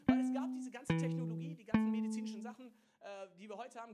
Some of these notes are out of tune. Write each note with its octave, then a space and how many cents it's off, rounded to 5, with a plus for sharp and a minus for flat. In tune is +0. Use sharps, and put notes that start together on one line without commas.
C4 -40
E3 -15
A3 -10